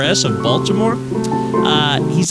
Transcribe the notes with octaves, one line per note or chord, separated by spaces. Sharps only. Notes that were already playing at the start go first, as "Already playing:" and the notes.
C3 F#6
F#3 A3 E6
C#6
C3 C6
F#3 A3
C3
F#3 A3
C3 A5
F#3 A3 C6
C3
D#3 F#3 A3